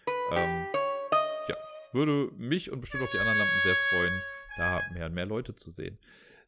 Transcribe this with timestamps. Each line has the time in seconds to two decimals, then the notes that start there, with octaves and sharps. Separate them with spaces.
0.07 B4
0.36 G4
0.74 C#5
1.12 D#5
2.93 C#5
4.50 G#5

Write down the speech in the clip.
Ähm, ja, würde mich und bestimmt auch die anderen Lampen sehr freuen, da mehr und mehr Leute zu sehen.